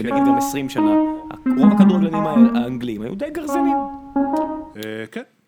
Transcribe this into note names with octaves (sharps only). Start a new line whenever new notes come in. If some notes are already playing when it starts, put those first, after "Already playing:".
C#4
D#4
C4
G#3
G3
G#3
A#3
C#4
C#4
D#4